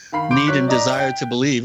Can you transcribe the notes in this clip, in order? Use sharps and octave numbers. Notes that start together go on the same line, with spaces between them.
D#3 F5 B5 C7
C6 D6 G6 D7
F#3 C#5 F#6 B6
D5 D#5 A#5 F7
G5 G6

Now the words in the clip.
need and desire to believe,